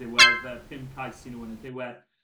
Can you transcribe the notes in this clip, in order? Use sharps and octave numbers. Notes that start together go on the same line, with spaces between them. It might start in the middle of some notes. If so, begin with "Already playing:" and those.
C6 E6 G6 G#6 C7